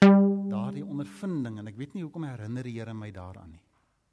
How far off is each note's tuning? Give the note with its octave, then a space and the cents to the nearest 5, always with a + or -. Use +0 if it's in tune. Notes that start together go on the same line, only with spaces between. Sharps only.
G3 +20